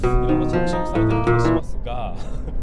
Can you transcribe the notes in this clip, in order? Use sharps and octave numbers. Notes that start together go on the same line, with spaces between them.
B2
D#3
F3
D#4
A2
A#3
A#2
E3